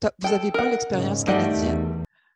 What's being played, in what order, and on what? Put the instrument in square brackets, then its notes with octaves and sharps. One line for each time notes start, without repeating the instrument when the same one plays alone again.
[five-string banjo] A4 G5
A#4 F#5
[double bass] G#2 C#3
[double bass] G2 A3 [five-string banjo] D#3 G3 F#5
[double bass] E2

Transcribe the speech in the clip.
vous n'avez pas l'expérience canadienne.